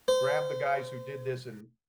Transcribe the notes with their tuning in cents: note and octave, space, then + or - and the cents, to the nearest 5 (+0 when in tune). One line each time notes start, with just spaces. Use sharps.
C5 -30